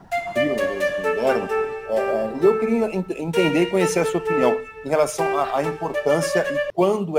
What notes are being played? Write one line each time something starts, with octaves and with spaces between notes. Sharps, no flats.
F5
D5
C#5
D5
A4
G4
A4
G4
A4
A#4
A4
A4
A4
G4
A4
D5
D5
C#5
D5
C#5
D5